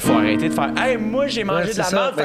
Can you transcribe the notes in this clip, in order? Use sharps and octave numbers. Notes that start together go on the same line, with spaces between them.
C3 A#3 D#4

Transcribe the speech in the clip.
faut arrêter de faire hey moi j'ai mangé Ouais, de la c'est merde Ben, fait